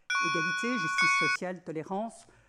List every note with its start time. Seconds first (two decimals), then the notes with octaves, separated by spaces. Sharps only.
0.10 C#6 F#6 D7
0.98 C#6 F#6 C#7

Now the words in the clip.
égalité, justice sociale, tolérance,